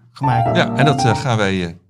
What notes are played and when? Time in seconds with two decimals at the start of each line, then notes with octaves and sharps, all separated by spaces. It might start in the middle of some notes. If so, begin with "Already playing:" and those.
0.23 A5
0.31 G5
0.38 F5
0.46 A#1 A#2 G3 A#3 E5
0.81 G1 F2 D3 F5
0.98 G5
1.10 A#5